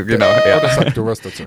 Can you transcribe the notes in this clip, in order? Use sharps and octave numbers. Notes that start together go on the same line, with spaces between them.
D#5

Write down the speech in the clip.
Genau, ja. Oder sag du was dazu.